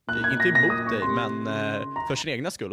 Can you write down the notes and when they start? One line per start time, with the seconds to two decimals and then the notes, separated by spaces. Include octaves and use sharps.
0.08 A#2 F#6
0.24 G#6
0.40 A#6
0.55 A#6
0.70 D#6
0.86 C#6
1.02 C3 C6
1.49 C#3
1.96 A#5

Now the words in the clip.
Inte emot dig, men eh, för sin egna skull.